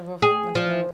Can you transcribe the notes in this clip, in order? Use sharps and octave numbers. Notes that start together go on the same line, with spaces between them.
G#4
F3